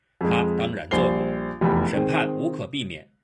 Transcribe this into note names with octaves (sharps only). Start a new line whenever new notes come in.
F2 G#3
A#1 G3 C5 C7 G7
F1 E2 G4 B5
D#3 C4 G#4